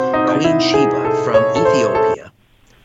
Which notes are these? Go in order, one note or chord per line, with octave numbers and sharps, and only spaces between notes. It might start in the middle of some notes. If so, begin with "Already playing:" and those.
Already playing: C3 F#4 C5
D#4
E4
G#4
A4
C#5
A4
C5
A4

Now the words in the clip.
right. Queen Sheba from Ethiopia.